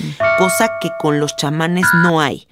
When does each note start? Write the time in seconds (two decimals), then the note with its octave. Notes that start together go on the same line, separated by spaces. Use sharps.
0.20 E5 C#6 D6 F6 C#7
1.83 B5 F6 F#6 G#6 A6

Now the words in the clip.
cosa que con los chamanes no hay.